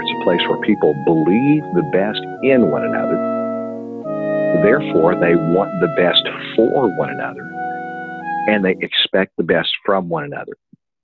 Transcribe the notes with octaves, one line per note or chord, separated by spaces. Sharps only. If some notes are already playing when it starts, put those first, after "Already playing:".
Already playing: E2 B2 A#3 A#5
F#2 D#3 F#3 G#5
G#5
G#5
F#5
A#2 A#3 C#4 E5
G#2 D#3 G#3 C#4 D#5
E5
E2 C#3 F#3 C#4
F#5
F#2 E3 B3 F#5
G#5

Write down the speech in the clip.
It's a place where people believe the best in one another. Therefore they want the best for one another and they expect the best from one another.